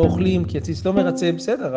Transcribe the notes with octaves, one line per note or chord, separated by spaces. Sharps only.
F2 G#2 F3 A#3
C4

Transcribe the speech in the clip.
אוכלים, כי הציץ לא מרצה, בסדר,